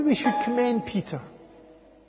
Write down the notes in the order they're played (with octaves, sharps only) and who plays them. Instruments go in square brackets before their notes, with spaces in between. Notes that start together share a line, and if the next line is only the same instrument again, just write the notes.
[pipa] D5 G#5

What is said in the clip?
we should commend Peter